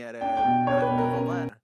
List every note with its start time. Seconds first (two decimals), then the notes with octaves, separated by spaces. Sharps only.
0.21 D4 G5
0.37 G5
0.45 B2
0.67 D4 C#5
0.82 B4
0.90 B2
0.98 A#4
1.13 C#4